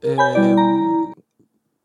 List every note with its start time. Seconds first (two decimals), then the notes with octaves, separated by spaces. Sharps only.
0.03 A#4
0.18 C#5 G#5 B5 G6
0.35 G3 E4 D5
0.57 A#5